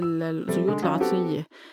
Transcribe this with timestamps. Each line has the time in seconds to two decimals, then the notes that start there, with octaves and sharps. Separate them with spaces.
0.02 E6
0.48 G3 A3 C4
0.68 D3 G#3
0.82 F#3 C#4 D#4 F4
1.00 B3 C4 F#4 G4 A4